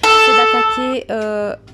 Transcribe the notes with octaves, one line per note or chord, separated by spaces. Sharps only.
A4